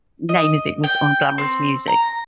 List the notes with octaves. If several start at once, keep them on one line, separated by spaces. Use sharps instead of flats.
D#5
G5
C4
A#5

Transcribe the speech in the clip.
name of it was Unglamorous Music.